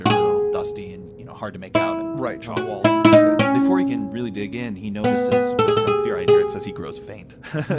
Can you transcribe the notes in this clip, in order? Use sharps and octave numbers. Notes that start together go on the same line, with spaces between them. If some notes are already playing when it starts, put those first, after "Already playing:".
F#4
G#4
E4
F#4
E4
E4
D#4
C#4
B3
B3
A4
G#4
A4
G#4
G#4